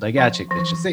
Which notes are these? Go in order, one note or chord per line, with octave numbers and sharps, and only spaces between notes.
F3
F3
E3